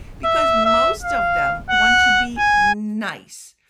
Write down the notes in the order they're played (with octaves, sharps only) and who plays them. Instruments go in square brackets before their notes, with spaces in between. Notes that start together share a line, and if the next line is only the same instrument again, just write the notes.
[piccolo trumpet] E5
E5
F5
F#5
G#5